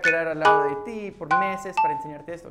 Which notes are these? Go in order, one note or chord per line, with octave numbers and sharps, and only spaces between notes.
F#6 A6 C#7 D#7
G#4 G#5 B5 D6 F#6
G5 C6 F#6
A5